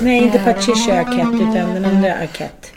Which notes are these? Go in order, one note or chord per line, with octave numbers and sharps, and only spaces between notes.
A3
G#3
G3
F#3
G3
A3
A#3
B3
B3
A#3
A#3
A3
G3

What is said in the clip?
nej, inte Patricia Arquette utan den andra Arquette.